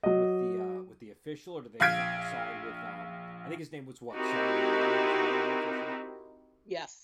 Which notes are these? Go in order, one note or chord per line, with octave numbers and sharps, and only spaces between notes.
F#3 D#5
A#1 F5 F6 G#6 B6 D7
C4 D#4 E4 F#4 G4 A#4